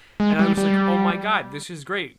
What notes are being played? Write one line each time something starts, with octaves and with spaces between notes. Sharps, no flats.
G#3
G3
G3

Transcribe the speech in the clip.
and I was like, oh my god, this is great.